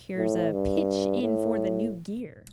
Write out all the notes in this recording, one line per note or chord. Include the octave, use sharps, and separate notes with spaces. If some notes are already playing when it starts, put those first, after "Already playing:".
A2
G2
A2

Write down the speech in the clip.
Here's a pitch in for the new gear.